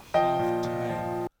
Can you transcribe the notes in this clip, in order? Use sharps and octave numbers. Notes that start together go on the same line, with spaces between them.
F3 D#5 G5
A#2
A#2
F3